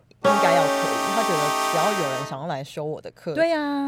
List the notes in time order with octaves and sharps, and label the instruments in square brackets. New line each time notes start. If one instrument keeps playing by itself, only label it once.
[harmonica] A3 D#4 G4 [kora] C#4